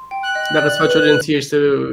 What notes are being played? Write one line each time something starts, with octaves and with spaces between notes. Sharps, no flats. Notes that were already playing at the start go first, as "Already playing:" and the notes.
Already playing: C6
G5
F#6
D#5
D5
B4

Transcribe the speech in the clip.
dacă îți faci o agenție și